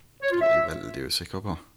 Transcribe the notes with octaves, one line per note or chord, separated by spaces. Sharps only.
C#5
F4
E5